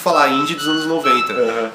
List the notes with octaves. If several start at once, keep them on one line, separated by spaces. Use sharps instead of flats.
E6
F#6
E6